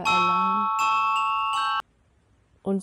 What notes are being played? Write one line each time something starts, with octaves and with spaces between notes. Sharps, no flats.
A5 C#6 E6
A5 C#6 E6 E7
F7
G#5 C#6 E6 G6 F#7